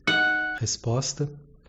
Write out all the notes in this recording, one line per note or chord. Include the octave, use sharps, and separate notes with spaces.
F#5